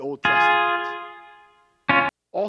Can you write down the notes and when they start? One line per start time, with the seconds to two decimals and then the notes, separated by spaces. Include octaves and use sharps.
0.25 F4 G#4
1.89 C#4 F4